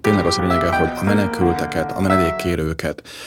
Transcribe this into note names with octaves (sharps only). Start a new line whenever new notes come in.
A#1 G4
G4
A#1
E5
B2 G5
A#3
D3
D3
F#3 E5